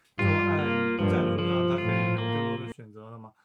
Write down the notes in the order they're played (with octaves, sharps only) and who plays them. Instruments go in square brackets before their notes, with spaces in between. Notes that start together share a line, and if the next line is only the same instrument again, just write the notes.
[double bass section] G2 [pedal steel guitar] F4
[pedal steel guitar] A#3
[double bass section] G2 [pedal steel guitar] F3
[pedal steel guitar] F3
[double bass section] A2 [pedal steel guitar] F4
[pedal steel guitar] A#3